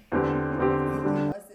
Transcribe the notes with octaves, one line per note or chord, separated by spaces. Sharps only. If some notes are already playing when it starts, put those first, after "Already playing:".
E2 D3 C4 G4
E2 D3 C4 G4
D3 G3 D4